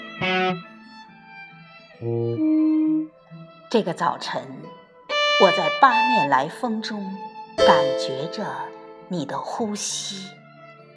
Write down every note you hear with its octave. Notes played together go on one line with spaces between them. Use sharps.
F#3
A#2
D#4
D5
A5
E4 A4 C5